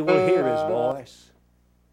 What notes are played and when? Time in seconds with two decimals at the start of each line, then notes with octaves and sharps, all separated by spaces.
0.08 F#3
0.41 D#3
0.69 F#3
0.75 D#3